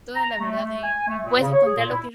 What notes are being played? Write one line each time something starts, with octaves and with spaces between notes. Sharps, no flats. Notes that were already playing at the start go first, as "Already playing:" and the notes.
A#5
A3
A3
G#5
A3
A#2
C#3
C#5
G#4
A#2
E4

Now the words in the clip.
toda la verdad, y, puedes encontrar lo que es